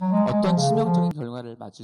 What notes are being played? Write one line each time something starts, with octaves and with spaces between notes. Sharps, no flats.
F#3
G#3
G#3
F3
C#3
D3
F3